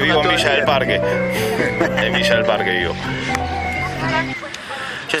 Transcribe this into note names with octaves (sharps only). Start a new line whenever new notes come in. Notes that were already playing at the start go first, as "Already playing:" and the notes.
Already playing: B1
F#3 F#5
A2 E5
B1 E5
E5
B1 D5
B4
F#3 C5
A2 A4
B1 B4
B1 C5
F#3
D5
A2
F#3 G5
F#1
C3
E2 G5
F#5
F#3 G5
F#5
F#1
C3